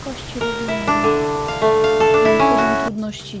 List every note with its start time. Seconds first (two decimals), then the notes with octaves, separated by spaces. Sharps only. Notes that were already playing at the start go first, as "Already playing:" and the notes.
0.41 A#4
0.68 E4
0.87 D4
1.04 D3
1.48 F5
1.62 A3
1.84 F5
2.00 A4
2.14 D4
2.25 E4
2.39 C#4
2.58 F#4